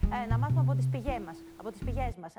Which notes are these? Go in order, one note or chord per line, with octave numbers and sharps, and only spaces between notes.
G#3
A#2
C3
E4
F1